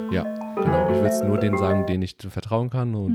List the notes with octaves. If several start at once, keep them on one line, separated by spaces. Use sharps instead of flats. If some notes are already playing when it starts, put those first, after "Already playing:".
Already playing: A3 B4
C6
D#5
A5
G3 A4
E3
C5
F#3
A3 F#4
E5
B4
B4
G3 G4
D#5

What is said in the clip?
Ja, genau. Ich will es nur denen sagen, denen ich vertrauen kann und Mhm.